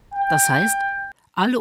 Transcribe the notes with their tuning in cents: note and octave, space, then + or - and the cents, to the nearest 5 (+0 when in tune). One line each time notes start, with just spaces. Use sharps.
G5 +15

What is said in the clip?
Das heißt, alle